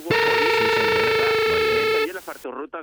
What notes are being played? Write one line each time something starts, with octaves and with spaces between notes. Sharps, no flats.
A4 A#4